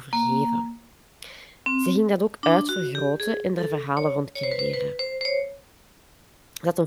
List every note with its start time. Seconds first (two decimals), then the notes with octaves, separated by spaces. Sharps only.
0.13 A#3
1.66 C4
2.43 D4
2.69 F#4
2.95 G4
3.20 G#4
3.58 A4
3.97 C#5
4.35 C#5
4.43 C5
4.51 B4
4.59 C5
4.73 B4
4.99 C5
5.21 C5
5.25 C#5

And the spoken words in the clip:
vergeven. Ze ging dat ook uitvergroten en er verhalen rond creëren. Ze had een